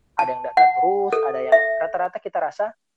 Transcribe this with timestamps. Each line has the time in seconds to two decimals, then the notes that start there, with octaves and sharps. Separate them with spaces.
0.19 A5
0.57 F#5
1.13 A4
1.52 E5